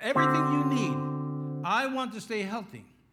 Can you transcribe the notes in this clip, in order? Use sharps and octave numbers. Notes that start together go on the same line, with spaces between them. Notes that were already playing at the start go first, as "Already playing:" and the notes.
D3 C4 F#4 C5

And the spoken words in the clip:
everything you need, I want to stay healthy